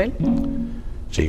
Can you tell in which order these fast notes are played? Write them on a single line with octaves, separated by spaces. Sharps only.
E3 C#4 A#3